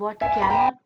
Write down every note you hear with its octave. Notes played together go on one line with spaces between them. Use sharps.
E5 G#5
B5
G5 A#5